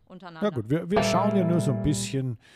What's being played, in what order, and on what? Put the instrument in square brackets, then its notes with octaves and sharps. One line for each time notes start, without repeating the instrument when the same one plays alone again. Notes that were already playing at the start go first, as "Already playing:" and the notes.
[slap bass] A#2 G3 [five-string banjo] A#3 A4 [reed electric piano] B4 E5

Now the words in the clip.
untereinander. Na gut, wir, wir schauen ja nur so ein bisschen,